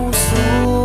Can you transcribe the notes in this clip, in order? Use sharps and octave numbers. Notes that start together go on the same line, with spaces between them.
D3
D3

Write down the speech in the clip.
สู่